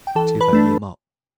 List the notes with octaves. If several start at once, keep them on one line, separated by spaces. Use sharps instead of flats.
G5
E3 A4 A5
B4 B5
A3 D4